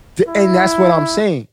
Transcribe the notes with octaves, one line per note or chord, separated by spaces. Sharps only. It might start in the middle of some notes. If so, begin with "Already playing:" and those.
E4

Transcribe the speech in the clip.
And that's what I'm saying.